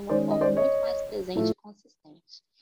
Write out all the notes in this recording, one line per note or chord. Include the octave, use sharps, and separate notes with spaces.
D#3 G#3 C#4 C5 D5
D#5
C5 D5
C#5 D#5
A2 F3 A3